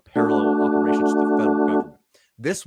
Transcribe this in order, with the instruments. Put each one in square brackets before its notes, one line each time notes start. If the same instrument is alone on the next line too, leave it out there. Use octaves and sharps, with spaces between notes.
[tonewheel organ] A3 D4 F#4